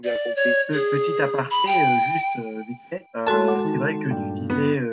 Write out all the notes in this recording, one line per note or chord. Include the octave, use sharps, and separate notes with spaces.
D5
C#5
G#4
B5
G5
G#3 F#4 A4 A#4 A5 C6
F#5 D6
D#3
G2 A#2 G5
B3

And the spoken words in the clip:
bien compris. Petit aparté, euh, juste euh, vite fait. c'est vrai que tu disais